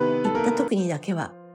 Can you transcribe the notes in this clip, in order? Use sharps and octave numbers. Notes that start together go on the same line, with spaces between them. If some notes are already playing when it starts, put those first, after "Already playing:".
Already playing: C3 D#3 B3 B4
A4
A#3 A#4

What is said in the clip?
行った時にだけは、